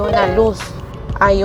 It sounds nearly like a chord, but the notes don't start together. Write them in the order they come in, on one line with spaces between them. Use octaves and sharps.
A#4 D#5 F5 C#5 G#4